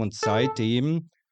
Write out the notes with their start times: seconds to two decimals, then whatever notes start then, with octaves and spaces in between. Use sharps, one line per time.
0.23 A4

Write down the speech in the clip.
Und seitdem